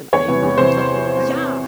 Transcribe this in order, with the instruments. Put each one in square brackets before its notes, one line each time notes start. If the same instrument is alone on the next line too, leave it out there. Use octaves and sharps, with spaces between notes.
[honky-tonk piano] E2 C#5
C3 E3
E2
C3 E3 C5